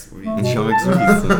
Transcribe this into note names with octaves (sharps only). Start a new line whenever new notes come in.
A3
B2
C#3
A5
F#3
F5